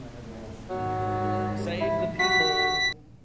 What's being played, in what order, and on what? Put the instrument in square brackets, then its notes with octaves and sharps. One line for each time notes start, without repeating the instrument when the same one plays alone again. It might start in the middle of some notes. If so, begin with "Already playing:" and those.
[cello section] F#2 A2
[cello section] G#2 D#3 [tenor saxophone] F#3
[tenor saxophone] E4
[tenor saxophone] F#4 [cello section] G4 [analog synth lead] B6